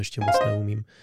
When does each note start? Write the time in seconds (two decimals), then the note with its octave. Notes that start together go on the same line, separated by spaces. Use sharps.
0.21 G#5
0.28 F5
0.34 C5
0.41 D#5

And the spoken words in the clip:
ještě moc neumím.